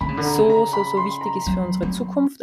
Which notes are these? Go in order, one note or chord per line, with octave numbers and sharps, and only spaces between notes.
D3 B5
C#3
D3
A#5
C#3
A#5
B5
C6
A#5
F#3
F#3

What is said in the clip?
so, so, so wichtig ist für unsere Zukunft.